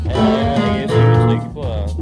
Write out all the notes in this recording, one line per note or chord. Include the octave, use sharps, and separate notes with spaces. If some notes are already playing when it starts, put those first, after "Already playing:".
F#3 G3 A3
A#3
G#3
A#2 D3 E3